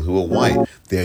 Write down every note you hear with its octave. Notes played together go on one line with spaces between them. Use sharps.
A#2 F#3 C#4 F4 G#4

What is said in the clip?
who are white. There